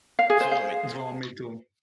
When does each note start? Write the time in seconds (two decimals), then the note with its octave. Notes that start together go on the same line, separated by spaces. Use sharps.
0.19 F5
0.30 G#4
0.41 C5
0.52 F5